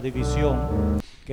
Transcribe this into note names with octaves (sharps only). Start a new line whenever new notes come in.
B1 D3
D#2 G#2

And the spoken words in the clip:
división, que